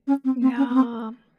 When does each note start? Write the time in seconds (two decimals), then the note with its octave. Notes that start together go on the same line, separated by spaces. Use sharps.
0.07 C#4
0.24 C4
0.41 C4
0.57 C#4
0.69 B3
0.74 C4